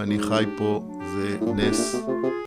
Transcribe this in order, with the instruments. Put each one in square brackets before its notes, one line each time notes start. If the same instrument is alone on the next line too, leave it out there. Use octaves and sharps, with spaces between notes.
[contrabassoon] G#2 [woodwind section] F#3
[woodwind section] D4
G4
A3
F#3
D4
G4
A3
F#3
[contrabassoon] A2
[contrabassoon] A#2 [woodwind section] D4
[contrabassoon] B2 [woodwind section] G4
[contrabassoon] A2
[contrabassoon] A#2 [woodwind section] A3
[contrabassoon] B2 [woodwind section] A3
[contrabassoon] C3 [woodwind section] F4
[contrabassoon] C3 [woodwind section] G#4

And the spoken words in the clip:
אני חי פה, זה נס